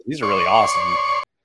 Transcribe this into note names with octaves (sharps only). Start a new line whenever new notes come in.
C#5 D5 C6 C#6